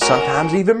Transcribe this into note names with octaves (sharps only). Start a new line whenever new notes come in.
C#4 F#4 A#4